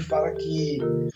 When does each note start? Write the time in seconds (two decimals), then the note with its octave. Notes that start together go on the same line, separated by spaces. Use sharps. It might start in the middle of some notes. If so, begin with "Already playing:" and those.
Already playing: D#2 D3 F3
0.10 G4
0.15 A4
0.36 G4
0.58 A4
0.79 C3 D#3 A#3 F4 G4 A#4